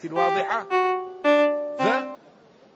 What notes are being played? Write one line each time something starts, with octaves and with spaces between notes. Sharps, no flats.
G4
F#4
D4
C4